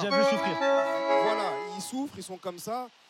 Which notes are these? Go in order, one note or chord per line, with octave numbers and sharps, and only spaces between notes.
C#4 C#6
D6
E4
G#5
C#4 A5
E5
E4
C#5
G#4 C#5
D5
G#4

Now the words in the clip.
déjà vus souffrir. Voilà, ils souffrent, ils sont comme ça.